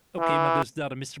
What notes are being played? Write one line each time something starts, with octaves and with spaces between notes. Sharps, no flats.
E3